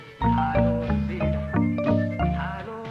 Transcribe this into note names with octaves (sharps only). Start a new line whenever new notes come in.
C2 A#2 F3 A#3 A#5
G5
C2 A#2 F3 A#3 D5
D#2 D3 G#3
D#2 D3 G#3 D#5
G#2 F3 A#3 D4
D5
G#2 F3 A#3 D4 D#5
D2 D3 F3 F5